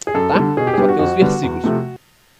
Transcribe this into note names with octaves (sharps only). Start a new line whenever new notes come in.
G#4
F#2 A4
D3 G3
B2 G#4
G4
G#4
G3 B3 D4 G4
F#4
F2 F#4
D3 G3 B3 D4
E2
C3 F3 A3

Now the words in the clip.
Tá? Só tem os versículos.